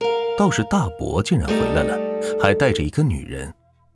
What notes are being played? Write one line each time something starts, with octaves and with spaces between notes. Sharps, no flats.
A#4 F5
G3 A3 D#4 A4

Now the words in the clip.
倒是大伯竟然回来了，还带着一个女人。